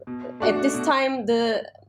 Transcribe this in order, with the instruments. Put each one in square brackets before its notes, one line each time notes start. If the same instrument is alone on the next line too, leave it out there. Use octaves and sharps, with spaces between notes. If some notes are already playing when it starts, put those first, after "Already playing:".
[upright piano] B2
A3 D4 F#4 A4
B2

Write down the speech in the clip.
at this time the